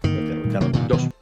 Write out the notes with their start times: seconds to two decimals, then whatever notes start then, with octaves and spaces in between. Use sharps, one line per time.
0.04 G2 D3 D#3 A#3
0.17 A#3
0.45 A#2 G3 A3
0.61 C3 D#3 A#3
0.73 G2 A#2 D#3
0.93 B2 D#3 E3 F#3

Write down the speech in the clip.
los derrotaron 2